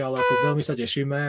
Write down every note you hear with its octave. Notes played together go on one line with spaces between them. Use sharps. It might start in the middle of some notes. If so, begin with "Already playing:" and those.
B4